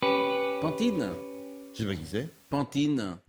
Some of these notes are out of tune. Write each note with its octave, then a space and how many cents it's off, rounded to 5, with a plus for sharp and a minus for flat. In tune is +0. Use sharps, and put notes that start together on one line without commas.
C#4 +0 G4 +0 B4 +0